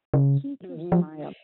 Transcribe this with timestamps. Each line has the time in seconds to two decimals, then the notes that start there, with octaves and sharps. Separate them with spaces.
0.14 C#3
0.92 F3